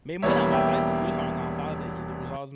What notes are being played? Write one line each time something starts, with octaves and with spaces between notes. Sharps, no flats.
E1 E2 E3 G3 A#3 C#5 E5
E5 G5